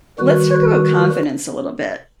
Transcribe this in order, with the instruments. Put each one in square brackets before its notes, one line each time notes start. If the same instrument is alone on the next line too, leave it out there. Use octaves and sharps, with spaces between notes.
[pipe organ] D#3 G3 F#4 B4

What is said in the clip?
let's talk about confidence a little bit.